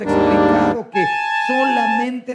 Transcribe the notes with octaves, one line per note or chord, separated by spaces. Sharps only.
D#2 G#2 D#3 G3 A#3 D4
G#5 A5